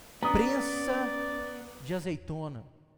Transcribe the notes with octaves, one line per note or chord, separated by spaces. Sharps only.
B3 C#4 D5 A#5 D#6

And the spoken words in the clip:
prensa de azeitona,